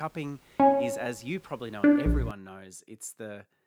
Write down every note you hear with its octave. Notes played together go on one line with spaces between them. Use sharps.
C#4
D4
A#1